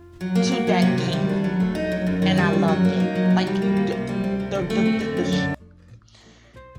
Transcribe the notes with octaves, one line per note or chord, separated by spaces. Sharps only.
F#3
A#3
F#4
F#3
C3
D#3
G3
D4
F#3
A3
D#4
F#3
F#2
D#3
G3
F#2
F#3
A#3
D#4
F#3
C3
G3
A#3
C3
C3
G3
C4
C3
D3
A3
C4
D3
F#2
D3